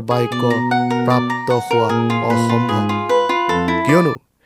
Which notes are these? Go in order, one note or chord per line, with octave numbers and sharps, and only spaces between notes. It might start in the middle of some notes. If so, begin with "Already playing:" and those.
G#4
B2 D5
A#5
F#5
A#4
D5
A#5
F#5
A#4
A#2 G#4
F4
A#2 B4
F4
G#2 G#4
F4
B4
F4
F2 A4
E4
D5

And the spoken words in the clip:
বাক্য প্ৰাপ্ত হোৱা অসম্ভৱ। কিয়নো